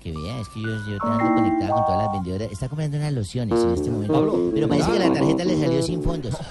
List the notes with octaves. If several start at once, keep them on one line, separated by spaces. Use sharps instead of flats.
D6
F#6
A#3 D5 A#5 C#6 E6
D#4 E4 G5 A#6 C7
D#5 F#5 G5 A#5 C#6
G5
A#2
D2
D#3
F2
A2
A#1
A#2
C2
C2
D#2
E3
D2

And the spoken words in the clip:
que vea, es que yo, yo te ando conectada con todas las vendedoras. Está comprando unas lociones en este momento. Pablo, pero parece que la tarjeta le salió sin fondos.